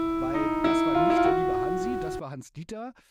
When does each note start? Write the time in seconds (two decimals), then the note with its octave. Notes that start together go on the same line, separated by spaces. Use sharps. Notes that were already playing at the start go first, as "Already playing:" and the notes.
Already playing: E4
0.34 D#4
0.64 E4
0.94 F4
1.10 E4
1.17 F4
1.24 F#4